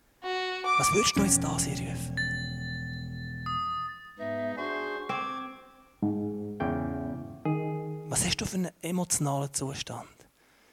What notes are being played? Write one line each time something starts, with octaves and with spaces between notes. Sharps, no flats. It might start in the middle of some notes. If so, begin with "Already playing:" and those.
F#4
D6
E1 F3 C#4
A6
D#6
G#2 B3 D#4 E5
D4 F#4 G#4 C5 C#6
C4 D6 G#6
G#2
E2 C#3 G5
D#3 G#4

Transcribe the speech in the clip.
Was würdest du noch ins Dasein rufen? Was hast du für einen emotionalen Zustand,